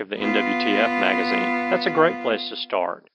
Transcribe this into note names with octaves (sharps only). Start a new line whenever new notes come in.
B3 F4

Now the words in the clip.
of the NWTF magazine. That's a great place to start.